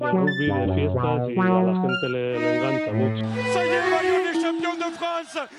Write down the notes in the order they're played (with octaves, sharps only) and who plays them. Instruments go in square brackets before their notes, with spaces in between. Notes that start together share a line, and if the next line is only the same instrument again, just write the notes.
[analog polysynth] D4
F#3
A6
G2
F#2
B2
F#3
F6
[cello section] D#4
A2
B4
F#4
[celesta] E4